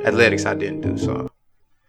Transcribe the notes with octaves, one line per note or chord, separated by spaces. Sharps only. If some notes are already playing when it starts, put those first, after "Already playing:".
Already playing: G#4
G2
D#3
D#3
D#3
A1
C2 A4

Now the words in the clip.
athletics I didn't do. So